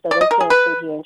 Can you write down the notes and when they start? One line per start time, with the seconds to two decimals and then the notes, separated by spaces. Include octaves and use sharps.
0.11 D5
0.21 D#5
0.31 A#4
0.41 G#4
0.50 B4